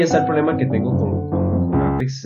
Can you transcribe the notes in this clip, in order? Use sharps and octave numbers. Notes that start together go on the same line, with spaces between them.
G#1 F#5
D#3
G#1
G2
F#1
D3
F#1
F2
C#2